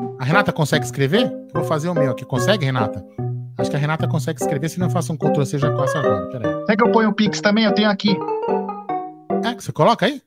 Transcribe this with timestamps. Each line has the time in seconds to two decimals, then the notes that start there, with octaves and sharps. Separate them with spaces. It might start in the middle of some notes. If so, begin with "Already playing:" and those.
Already playing: B2 G4
0.33 G#3 C4
0.74 B2
1.14 G#3 C4
1.55 B2 C5
1.96 G#3 C4 C5
2.37 B2 C#5
2.78 G#3 C4
3.18 B2
3.59 G3 C4
3.99 B2
4.41 G3 C4
4.81 B2
5.22 G3 C4
5.62 B2 D5
5.78 C5
5.87 C#5
5.96 D5
6.03 G3 C4 D#5
6.44 D#3 D5
6.85 G3 B3
7.26 D#3
7.67 G3 B3
8.08 D#3 A#4
8.21 G#4
8.28 A4
8.42 A#4
8.48 G3 B3 A4
8.69 G#4
8.89 D#3 F#4
9.30 G3 B3 F4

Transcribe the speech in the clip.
a Renata consegue escrever? Eu vou fazer o meu aqui. Consegue, Renata? Acho que a Renata consegue escrever, se não faça um Ctrl C já passa agora. Peraí. Quer que eu ponha o Pix também? Eu tenho aqui. É, você coloca aí?